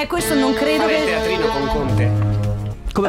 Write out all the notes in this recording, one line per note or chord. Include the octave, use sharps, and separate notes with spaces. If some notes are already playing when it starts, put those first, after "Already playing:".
A3
G#2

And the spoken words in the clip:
Eh, questo non credo Fare il che. teatrino con Conte. Come